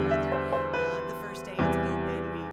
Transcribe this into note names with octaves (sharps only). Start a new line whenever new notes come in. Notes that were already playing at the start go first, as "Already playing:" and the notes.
Already playing: E2 D3 G3
E5
C5
C5
B4
E2 C3 E3 G3